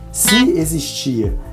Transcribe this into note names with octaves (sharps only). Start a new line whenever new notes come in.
B3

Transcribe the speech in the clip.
Se existia